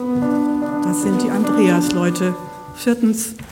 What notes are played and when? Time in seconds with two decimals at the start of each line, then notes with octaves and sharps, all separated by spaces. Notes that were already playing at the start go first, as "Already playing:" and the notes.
Already playing: B3
0.22 D4
0.62 D4
1.03 B3
1.44 D4